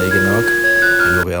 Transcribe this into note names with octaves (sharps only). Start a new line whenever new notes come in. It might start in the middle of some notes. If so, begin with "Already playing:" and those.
Already playing: D#4 A#4 C#5 F6
F4 G#6
F4
A#4 G#6
C#5 G#6
G#6
F4 F#6
F4 F6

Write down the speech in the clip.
ikke nok. Han må være